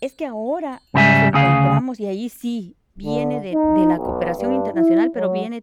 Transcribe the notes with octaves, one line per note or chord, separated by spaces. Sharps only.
G#2 C#3 G3 E4 E5 G#5
D2 C#3 G#4 F5
D3
D#4
B1
G2
E4
F#3